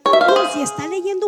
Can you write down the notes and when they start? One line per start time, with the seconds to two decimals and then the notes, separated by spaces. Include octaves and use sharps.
0.06 C#5
0.13 E5
0.21 F5
0.28 C5
0.36 G#4